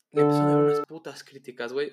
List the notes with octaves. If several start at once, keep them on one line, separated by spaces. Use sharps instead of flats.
D3 A4